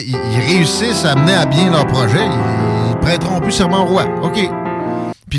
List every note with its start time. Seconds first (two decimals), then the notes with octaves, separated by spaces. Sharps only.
0.13 F2 G4
0.34 F2
0.54 G3 F#4
0.75 F2
0.88 E4
0.95 E3 F4
1.16 C3 E4
1.36 E3 D#4
1.57 G3 F#4
1.77 E3 G4
1.98 E3 G4
2.19 F2 F4
2.39 E3 F#4
2.60 E3 G#4
2.80 F2
3.01 E3
3.21 F2
3.42 A#2 G4
3.63 F3
3.69 G4
3.83 A#2
3.97 G#4
4.04 F3
4.24 F3 G4
4.44 F3
4.52 E4
4.65 F3
4.79 D#4
4.86 A#2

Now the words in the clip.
ils ils réussissent à mener à bien leur projet, ils, ils prêteront plus serment au roi. OK. Puis